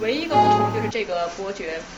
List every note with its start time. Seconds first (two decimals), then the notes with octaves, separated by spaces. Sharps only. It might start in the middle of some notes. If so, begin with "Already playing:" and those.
Already playing: A#2 A#3 C#4 E4
0.31 A2 F#3 A3 C4 D#4 G#4